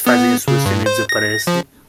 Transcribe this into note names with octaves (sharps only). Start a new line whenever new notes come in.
B3
C#3
G2
C5
A#6
F3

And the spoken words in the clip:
fazem a sua cena e desaparecem.